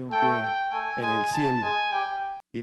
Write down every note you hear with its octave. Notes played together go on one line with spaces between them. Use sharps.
A3 A4 G5
G5
A3 A4 G#5
G#3 G#4 G#5
A5
G#3 G#4 G#5
G3 G4 G5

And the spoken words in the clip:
un pie en el cielo y